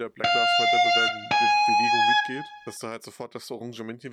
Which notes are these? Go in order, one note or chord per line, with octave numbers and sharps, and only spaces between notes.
F5
G#5